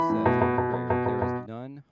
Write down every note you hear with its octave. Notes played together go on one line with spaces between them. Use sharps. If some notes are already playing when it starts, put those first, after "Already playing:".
Already playing: E3 B5
A2
B2
B2
B2
B2
B2
B2
B2